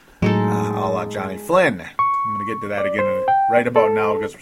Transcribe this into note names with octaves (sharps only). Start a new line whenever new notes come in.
A2 F#3 G#3 D#4 A4
C#6
D5
C5
G5
A4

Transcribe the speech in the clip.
uh, a la Johnny Flynn. I'm going to get to that again right about now because we're